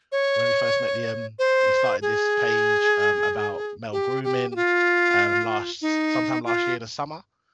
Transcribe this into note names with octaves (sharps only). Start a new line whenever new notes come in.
C#5
C5
G#4
G4
G4
G4
F4
D#4
F4